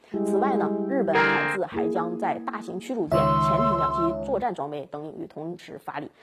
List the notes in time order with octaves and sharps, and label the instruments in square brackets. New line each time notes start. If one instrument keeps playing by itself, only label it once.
[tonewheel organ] G3 E4 G4 [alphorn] G#3
[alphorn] D3 [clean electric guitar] A#3 C4 G#4 [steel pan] A#4
[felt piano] A#3 E4 G#4
[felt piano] C#2 [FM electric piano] D#3 C#5 E5 [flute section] C6 E6